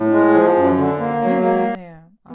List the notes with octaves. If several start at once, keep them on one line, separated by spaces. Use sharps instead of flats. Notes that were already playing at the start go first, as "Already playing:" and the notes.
Already playing: A2
G#3
F3
F#2
D3
A#3
F#3
A#3